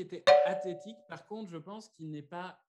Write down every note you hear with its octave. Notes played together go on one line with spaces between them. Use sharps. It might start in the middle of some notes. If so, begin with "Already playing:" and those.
C#5 D5 F#5